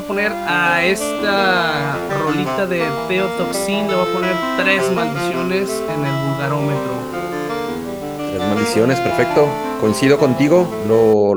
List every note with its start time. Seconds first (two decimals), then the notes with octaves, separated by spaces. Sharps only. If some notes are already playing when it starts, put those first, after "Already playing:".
Already playing: D4
0.10 G3
0.28 F4
0.45 D3
0.63 C4
0.82 A3
0.99 D4
1.18 E2
1.36 A#3
1.54 E3
1.71 A#3
1.90 F2
2.08 G3
2.26 D3
2.43 C3
2.61 C3
2.79 A#3
2.97 E3
3.16 A#3
3.33 F2
3.52 G3
3.70 E3
3.87 A4
4.05 F3
4.23 E4
4.42 C4
4.59 D4
4.77 C3
4.95 A#3
5.13 F3
5.32 C3
5.49 C3
5.67 A3
5.85 E3
6.03 E4
6.22 E3
6.39 A#3
6.57 G3
6.74 C4
6.92 D2
7.10 F3
7.29 D3
7.46 A#3
7.65 E2
7.83 G3
8.01 D3
8.18 D4
8.37 D3
8.55 A#3
8.72 F3
8.90 F4
9.09 E3
9.27 D4
9.45 A3
9.62 C4
9.81 C3
9.99 A3
10.17 E3
10.34 C4
10.52 A2
10.71 A3
10.88 E3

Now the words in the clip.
a poner a esta rolita de Theotoxin, le voy a poner tres maldiciones en el vulgarómetro. Tres maldiciones, perfecto. Coincido contigo, lo,